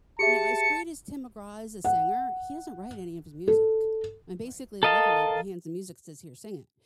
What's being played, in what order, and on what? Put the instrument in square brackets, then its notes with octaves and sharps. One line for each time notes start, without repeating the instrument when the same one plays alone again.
[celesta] G4 G#4 E5 [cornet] A5 [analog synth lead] C#7
[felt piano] F#5
A4
[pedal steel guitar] A4 A#4 D#5 F5 A5